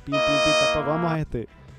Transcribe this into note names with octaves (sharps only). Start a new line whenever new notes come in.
A#3 E4 D#5